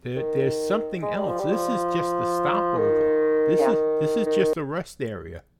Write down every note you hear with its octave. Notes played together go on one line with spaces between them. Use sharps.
D#3
G#3
G3
F3
G3
F3
D#3
D#3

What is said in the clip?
There, there's something else. This is just the stopover. This yeah. is this is just a rest area.